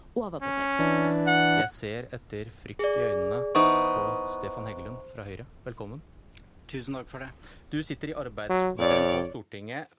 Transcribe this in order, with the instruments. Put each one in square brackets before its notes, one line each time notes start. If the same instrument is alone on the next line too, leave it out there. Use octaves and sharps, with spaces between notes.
[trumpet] C#4
[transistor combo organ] E3 D4
[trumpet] F#5
[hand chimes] G#4 D5
[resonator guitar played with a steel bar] E3 B3 D#4 [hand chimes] C5 [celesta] C#6
[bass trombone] F#3
[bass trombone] F2 [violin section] C#5 D5